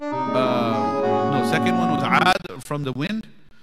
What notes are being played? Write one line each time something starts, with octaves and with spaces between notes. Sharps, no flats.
D4
C3 D#4
G#3
G#3 E4
G#3
C#4 G#4
C#4
A2 F#4
C#4
A#2 F#4
A#2
A#2
F#3
F3
F3